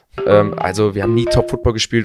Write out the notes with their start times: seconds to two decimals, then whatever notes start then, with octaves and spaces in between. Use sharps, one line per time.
0.18 G4
0.31 E3
0.60 G#5
1.03 F4
1.27 D#5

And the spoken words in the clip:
ähm, also wir haben nie Top-Football gespielt.